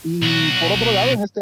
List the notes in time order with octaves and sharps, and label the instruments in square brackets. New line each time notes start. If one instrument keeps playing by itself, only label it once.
[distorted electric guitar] B1 F#4